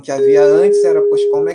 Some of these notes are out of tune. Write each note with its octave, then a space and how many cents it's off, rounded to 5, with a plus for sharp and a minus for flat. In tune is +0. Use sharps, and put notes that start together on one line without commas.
G#4 -25